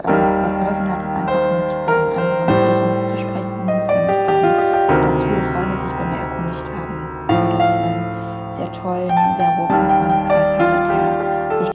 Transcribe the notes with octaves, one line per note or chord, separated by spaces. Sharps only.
D#2 D#3 G3 A#4
C5
A#4
C5
A2 G3 C5
D#5
D5
G4
G4
F4
G4
G4
D2 C3 D#3 A#4
A2 F3 F5
F5
G5
A5
G5
G5
D#2 D#3 G3 A5
G5
G5
D5
F4
G4
G4
A4